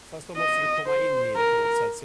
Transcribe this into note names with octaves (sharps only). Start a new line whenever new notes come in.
D#5
C5
A#4